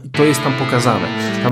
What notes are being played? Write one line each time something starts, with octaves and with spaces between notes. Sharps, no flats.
A2 D3
D3
C3
D3
C4
A#3
A3
G3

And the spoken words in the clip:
i to jest tam pokazane. Tam